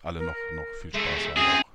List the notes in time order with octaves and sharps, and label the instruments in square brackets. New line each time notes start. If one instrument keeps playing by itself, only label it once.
[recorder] A#4
[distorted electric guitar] G#3 A3 [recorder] E5
[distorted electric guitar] F#2 C4 [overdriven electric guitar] G#4